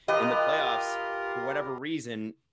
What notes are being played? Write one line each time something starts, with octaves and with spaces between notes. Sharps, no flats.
F4 G4 A#4 B4 D#5 D#6